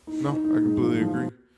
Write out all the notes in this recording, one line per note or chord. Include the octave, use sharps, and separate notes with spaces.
D#4
D#4
D#4
G#2
F3
F3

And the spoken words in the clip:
No, I completely agree.